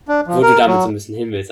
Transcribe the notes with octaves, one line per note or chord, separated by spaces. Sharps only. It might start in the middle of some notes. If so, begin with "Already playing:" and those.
D4
F3
A#4
F#3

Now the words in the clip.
wo du damit so ein bisschen hin willst.